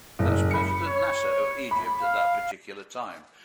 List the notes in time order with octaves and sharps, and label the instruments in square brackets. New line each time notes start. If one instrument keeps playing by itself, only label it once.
[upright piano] F#1
B5 C#7
[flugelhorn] C#5
[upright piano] B5
[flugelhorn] F5